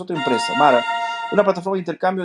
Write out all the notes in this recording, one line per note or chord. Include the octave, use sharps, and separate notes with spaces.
F5 A#5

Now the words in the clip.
otra empresa, Mara, una plataforma de intercambio